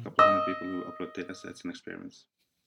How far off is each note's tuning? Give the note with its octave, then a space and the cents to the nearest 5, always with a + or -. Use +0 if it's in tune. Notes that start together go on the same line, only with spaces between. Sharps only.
D#5 +0 E6 -15